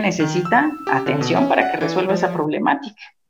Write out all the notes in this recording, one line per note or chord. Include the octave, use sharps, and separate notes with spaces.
D#3
E6
G4
D3
B2
C#4
F#5
E3
F3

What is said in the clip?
necesita atención para que resuelva esa problemática.